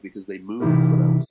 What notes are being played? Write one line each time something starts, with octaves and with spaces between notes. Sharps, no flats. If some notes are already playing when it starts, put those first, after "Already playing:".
C3 E3 D#4 E4 G4 A#4